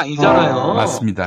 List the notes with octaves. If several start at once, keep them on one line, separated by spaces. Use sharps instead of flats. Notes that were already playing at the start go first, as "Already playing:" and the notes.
D3
A2 C3 E3 G3 C4 E4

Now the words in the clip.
아니잖아요. 맞습니다.